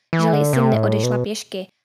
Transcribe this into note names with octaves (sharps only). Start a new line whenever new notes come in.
E3
D3
C3
A2
B2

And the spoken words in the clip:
že Lacey neodešla pěšky,